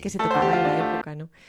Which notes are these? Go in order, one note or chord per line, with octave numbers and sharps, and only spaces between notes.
A3 A4
C5
D3
G4
D3 F4
D4
A3